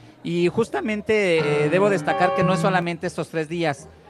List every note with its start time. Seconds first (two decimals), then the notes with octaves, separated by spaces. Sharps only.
1.38 G#2 D3 D#3 A#4
1.75 G#2
2.10 G4 C#5 G5
2.41 E3